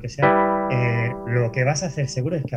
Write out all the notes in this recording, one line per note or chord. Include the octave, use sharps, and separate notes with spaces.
G3 E4 B4